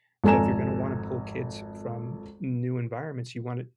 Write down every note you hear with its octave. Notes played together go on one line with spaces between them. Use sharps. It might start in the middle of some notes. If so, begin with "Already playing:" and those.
G#1 F2 A4 G#5 A#5 E7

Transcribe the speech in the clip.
So if you're going to want to pull kids from new environments, you want to